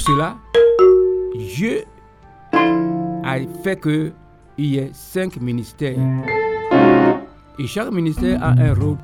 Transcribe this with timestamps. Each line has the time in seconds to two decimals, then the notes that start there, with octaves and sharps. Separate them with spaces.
0.06 C#6
0.55 A#4
0.79 F#4
2.53 D3 F3 E4 F4 C6
5.95 C3
6.28 A4 C7
6.71 C3 G#3 C#4 D#4 F4 F#4
8.17 B3
8.31 D#3
8.44 B2 C4
8.65 D2 G2
8.81 F#2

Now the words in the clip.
cela, Dieu a fait qu'il y ait cinq ministères. Et chaque ministère a un rôle